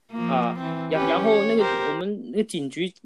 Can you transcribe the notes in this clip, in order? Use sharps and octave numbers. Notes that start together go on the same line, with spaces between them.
F3 A#3
E3 C4
C#4 G4 B4
C#5
G4 A#4 C5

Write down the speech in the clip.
啊，然然后那个我们那个警局